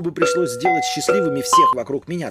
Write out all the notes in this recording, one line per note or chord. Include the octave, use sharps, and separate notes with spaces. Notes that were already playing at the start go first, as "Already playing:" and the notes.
B4
F#5
B4
C6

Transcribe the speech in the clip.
бы пришлось сделать счастливыми всех вокруг меня.